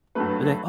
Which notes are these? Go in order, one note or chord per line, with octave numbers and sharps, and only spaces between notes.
G2 F#3 A3 B4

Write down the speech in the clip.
We denken,